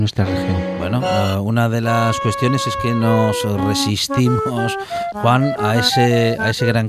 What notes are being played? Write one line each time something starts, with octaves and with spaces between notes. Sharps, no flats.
F#2 D#3 E3 F#3 C#4
F#3 C5 E5 F6 F#6
C#5
B4
C#4
C#4
A4
G4
F5
G#3
E5
G#4
B3
G5
E5
A3
B4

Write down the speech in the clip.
nuestra región. Bueno, eh, una de las cuestiones es que nos resistimos, Juan, a ese, a ese gran